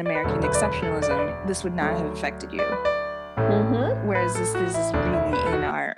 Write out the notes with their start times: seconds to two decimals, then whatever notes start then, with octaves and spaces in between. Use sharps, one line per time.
0.06 D5
0.15 B4
0.24 E1 D2 D3 F#3 A3 A4
0.44 B4
0.55 D5
0.63 B4
0.82 A4
1.02 D5
1.11 B4
1.19 D5
1.81 D2 D3 F#3 A3
2.59 D5
2.72 B4
2.85 D5
3.37 A1 A2 A3
4.15 B4
4.35 A4
4.55 F#4
4.74 E4
4.93 E1 D2 D3 D4
5.13 E4
5.33 B4
5.46 A4
5.52 F#4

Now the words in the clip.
american exceptionalism this would not have affected you mm-hmm. whereas this this is really in our